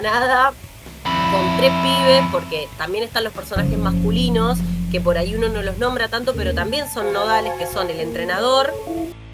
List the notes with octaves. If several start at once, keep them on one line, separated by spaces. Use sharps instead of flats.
F2 E4
F#1 F3
D#2 C#3 A3 A#3
A5
F#4 C5 F5 G#5 A5 C#6
A#3
A4 C#5
E4 F4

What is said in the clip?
nada, con tres pibes, porque también están los personajes masculinos, que por ahí uno no los nombra tanto, pero también son nodales, que son el entrenador,